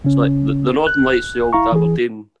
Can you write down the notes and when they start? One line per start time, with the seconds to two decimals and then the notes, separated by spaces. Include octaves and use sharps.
0.04 C#3 C#4
0.87 F#6
1.53 E4 F5 A#5 C#6
1.72 E3 G#4